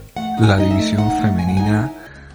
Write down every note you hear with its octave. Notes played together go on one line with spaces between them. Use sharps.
A3 F#5
D#4
G#5
D#4 D#5
E5
A3
D#4 F#5
A3
G#2 G#5
F#5
G#5
D#4
E4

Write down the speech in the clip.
la división femenina